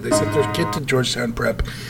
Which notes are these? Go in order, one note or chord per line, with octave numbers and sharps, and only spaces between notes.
G#2 D#4 D#5